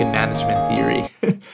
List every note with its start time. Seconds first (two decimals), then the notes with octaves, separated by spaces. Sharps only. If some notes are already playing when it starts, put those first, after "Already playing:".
Already playing: A#3 C#4 G#4
0.14 D#3
0.34 A#3
0.55 G#4
0.76 C#4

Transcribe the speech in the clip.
and management theory.